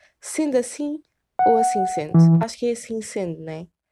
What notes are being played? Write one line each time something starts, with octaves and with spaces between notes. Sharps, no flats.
F#5
E3